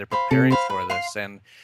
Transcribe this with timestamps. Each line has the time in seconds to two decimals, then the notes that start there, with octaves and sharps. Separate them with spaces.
0.11 C5 F5 B5
0.31 C3 A4
0.50 C5 F5 B5
0.70 B4
0.90 F5 C6